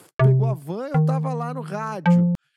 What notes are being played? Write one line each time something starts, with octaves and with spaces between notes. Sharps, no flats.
C3
D#3
F3